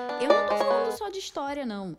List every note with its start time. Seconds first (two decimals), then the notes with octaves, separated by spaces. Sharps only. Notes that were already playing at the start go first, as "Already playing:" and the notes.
Already playing: B3
0.09 D4
0.30 G#3 D5
0.50 G#3
0.60 C#5
0.70 B3